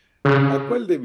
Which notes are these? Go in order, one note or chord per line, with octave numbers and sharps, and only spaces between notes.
C#3